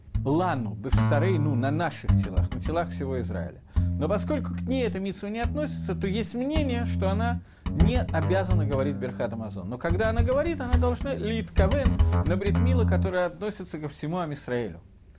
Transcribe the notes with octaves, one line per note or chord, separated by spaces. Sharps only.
A2
G#2
A2
G2
F#2
F2
F2
F2
F2
E2
F2
F#2
E2
F2
F#2
G2
G#2
G#2
G2
F#2
F2
F2
F#2
F#2
E2
E2
E2
F2
F2
E2
F2
G2
E2
F2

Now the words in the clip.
лану, бевсарей, ну, на наших телах, на телах всего Израиля. Но поскольку к ней эта митсва не относится, то есть мнение, что она не обязана говорить Берхат Амазон. Но когда она говорит, она должна лит кавен на бритмила, который относится ко всему Амисраэлю.